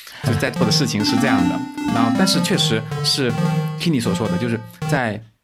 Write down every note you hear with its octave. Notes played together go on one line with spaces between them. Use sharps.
D3
F3
D#3
D4
C4
A#3
C4
D4
D4
A#3
C4
G3
F3
D#3
D3
D#3
F3
D#3
F3
F3
D#3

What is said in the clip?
就在做的事情是这样的，那但是确实是 Kenny 所说的，就是在